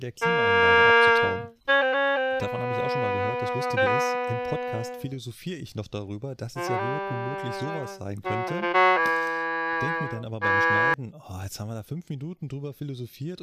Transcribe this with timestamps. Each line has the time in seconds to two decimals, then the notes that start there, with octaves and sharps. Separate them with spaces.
0.22 A#3
1.68 C#4
1.82 C4
1.93 C#4
2.16 C4
2.41 B3
3.77 C4
3.87 B3
6.56 F3
6.68 F#3
6.78 G3
8.25 F#3
8.49 F3
8.62 F3
8.74 F#3
8.97 E3
10.43 E3